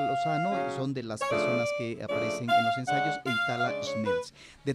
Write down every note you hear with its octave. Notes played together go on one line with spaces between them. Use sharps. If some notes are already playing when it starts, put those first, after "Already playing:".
Already playing: F5
C#3 F#3 C#4
C#5
C#3 F3 A3 D4 D5
C#3 F3 A3 D4 D5
F5
C#3 G#3 D4 F#5
F5
F5
C#3 G#3 D4 D5
C#5
B4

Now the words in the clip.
Lozano, son de las personas que aparecen en los ensayos, e Itala Schmelz. De